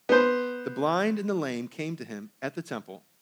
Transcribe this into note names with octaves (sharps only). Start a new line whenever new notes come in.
B3 C5